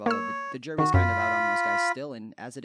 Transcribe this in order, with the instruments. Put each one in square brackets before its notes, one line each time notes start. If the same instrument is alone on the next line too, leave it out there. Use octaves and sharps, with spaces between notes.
[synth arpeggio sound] A#3 E6 [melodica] C#5
[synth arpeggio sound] D#3 [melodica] F#4
[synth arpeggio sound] F#2 [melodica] F4 B5